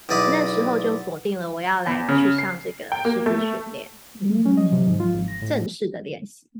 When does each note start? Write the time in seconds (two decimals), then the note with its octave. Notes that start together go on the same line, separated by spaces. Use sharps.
0.09 B1 E2 D5 D#5 B5
1.86 E2
2.08 C#3
2.38 C7
2.92 G5
3.05 A#3
3.26 A3
4.45 C#4
4.57 D#5
4.72 C3
4.87 G#2
5.00 F4
5.14 G#1
5.28 A#6
5.42 A2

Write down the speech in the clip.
那时候就锁定了我要来去上这个师资训练，嗯，正式的练习。